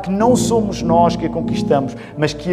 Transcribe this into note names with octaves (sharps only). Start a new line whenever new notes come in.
A#2 F3 G#3
A#2 F3 G#3
A#2 F3 G#3